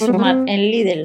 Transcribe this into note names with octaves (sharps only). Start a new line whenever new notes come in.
A3
B3
F#3
A#3
C4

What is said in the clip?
sumar en Lidl